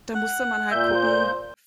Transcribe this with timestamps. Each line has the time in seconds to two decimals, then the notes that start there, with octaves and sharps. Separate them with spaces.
0.15 F#5
0.71 A#2 E5 G6
0.95 C5